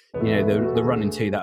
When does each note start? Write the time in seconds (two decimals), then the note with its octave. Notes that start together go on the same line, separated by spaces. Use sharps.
0.14 E2 B2 B3
0.20 A3
0.26 B3
0.37 B3
0.48 B3
0.58 F#4
0.66 A4
0.75 G#4
0.83 D2 D3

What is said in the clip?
you know the the run into that